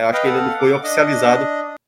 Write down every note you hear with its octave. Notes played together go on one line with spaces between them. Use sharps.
B4 D#5 F5 G5
A4 F5 F#5
D6
D4 D#5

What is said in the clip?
Acho que ainda não foi oficializado